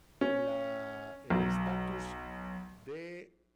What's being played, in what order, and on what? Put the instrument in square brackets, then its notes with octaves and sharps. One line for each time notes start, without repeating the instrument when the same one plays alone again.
[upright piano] C#4
B1